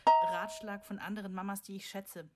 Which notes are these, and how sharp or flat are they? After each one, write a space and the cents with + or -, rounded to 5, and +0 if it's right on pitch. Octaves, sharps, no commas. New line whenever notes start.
D#5 +45 A#5 +0